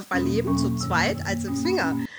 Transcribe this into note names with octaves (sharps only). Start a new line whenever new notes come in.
E2 B2 F#3 A#3 C#4 D#6
E2 B2 F#3 A#3 C#4 C#6
F#2 D#3 A#3 E6
F#2 D#3 A#3
A#2 A#3 C#4 D#6
B5
A#2 A#3 C#4 A#5